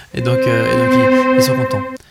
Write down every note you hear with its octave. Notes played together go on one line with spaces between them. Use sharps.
C4 C5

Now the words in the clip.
Et donc, euh, et donc ils, ils sont contents.